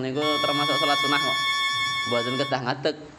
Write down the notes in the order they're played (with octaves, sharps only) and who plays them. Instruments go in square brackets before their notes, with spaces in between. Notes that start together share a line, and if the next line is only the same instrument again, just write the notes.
[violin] C#6 A6